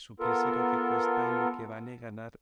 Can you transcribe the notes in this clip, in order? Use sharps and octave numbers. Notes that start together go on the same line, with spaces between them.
B3 F4 A4 A#4